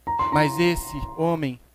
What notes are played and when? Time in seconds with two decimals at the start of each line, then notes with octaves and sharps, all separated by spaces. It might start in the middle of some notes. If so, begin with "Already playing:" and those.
0.07 A#5
0.19 C6
0.32 A#5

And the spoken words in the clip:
mas esse homem